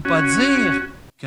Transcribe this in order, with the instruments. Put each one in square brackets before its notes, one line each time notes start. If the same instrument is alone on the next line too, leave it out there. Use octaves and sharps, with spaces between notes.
[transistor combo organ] C#4 F#4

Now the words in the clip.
pas dire que